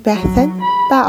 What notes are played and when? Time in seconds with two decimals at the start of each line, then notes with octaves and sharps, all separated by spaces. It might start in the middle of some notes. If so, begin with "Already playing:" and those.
0.14 F#3
0.62 B5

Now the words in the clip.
personne pas